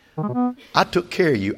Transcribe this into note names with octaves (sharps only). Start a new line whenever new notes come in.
D#3
G#3
B2
B3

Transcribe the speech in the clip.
I took care of you.